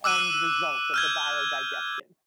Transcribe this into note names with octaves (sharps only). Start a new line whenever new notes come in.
D6 E6 F#6 D#7
F6 G6 G#6